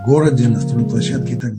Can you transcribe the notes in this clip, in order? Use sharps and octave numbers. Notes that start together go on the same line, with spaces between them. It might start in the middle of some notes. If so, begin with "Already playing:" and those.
Already playing: F5
C#3
C#3
A#3
F3
G#3
F3
A#2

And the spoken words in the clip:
городе, на стройплощадке и так